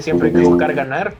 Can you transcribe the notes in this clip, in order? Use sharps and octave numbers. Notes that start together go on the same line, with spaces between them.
F2
E2
F2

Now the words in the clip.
siempre hay que buscar ganar.